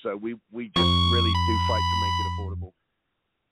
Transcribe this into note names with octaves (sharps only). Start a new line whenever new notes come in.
F2 C#6
B5